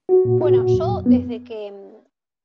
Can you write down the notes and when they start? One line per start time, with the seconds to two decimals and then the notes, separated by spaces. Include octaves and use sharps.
0.09 F#4
0.25 A#2
0.41 F#4
0.57 A#2
0.74 F#2
0.89 F#2
1.06 B3